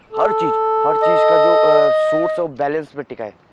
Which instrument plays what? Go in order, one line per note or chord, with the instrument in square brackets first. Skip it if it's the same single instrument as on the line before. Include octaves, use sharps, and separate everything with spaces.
[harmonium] A4
[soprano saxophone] D#5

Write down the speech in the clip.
हर चीज़ हर चीज़ का जो सोर्स है, वो बैलेंस में टिका है।